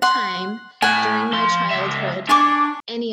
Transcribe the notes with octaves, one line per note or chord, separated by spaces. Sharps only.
F#5 C6
A2 F#5 G#5
F3 C6
C#2 E5
D4 G#5 C#6 D6